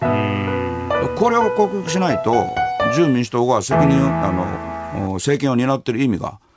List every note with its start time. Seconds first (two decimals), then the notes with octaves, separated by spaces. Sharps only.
0.01 B2 B3 E5
0.47 B4
0.90 D5
0.95 B4
1.41 B4
1.87 B4
2.10 E5
2.33 F#5
2.57 F#5
2.80 D5
3.71 E2 E3 A3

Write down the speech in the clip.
これを克服しないと、自由民主党が責任あの政権を担っている意味が